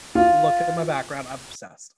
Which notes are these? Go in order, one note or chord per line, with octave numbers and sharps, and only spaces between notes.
F4